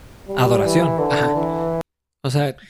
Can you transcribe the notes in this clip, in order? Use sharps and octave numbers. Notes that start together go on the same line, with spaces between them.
G3
E3
D3
E3